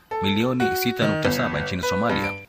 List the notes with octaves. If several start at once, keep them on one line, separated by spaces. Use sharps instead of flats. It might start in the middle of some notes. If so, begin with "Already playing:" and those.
A4
F#4
D#3
G1
B4
G2
D7